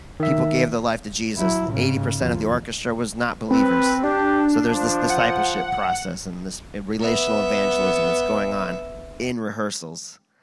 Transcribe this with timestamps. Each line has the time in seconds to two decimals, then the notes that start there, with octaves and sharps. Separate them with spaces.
0.20 D#3 E5
1.37 F#3 E4
1.70 G#2 C#3
2.18 D#2 F3
3.51 C4 B4
4.04 D4 G4
4.69 F3
5.10 F#5
7.00 B3 E5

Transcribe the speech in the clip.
people gave their life to Jesus. 80% of the orchestra was not believers. So there's this discipleship process and this relational evangelism that's going on in rehearsals